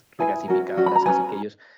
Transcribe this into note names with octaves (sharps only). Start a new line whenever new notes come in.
E4 G#4 B4 G#5
C#4 F#4 A#4
C#4 F#4
B5
A#5
C#4 G#4 B4 G#5